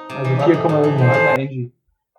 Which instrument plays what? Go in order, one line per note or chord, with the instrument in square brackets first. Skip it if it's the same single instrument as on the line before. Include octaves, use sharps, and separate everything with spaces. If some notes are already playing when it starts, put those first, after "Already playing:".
Already playing: [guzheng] C4 D#4
C3
E3
D#4
A2
A2
E3
[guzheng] G#3 [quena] C5
[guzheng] A2